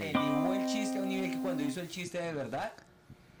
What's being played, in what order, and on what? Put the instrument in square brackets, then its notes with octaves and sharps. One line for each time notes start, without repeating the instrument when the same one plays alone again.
[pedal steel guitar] C4 D#5 B5 D6